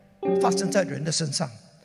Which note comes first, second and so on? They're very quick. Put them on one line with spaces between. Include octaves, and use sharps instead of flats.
G4 C#4 F#3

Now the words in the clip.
发生在人的身上，